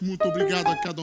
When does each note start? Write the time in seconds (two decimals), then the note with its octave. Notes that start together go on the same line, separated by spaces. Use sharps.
0.20 D#5
0.40 G4
0.66 G#5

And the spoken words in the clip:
muito obrigado a cada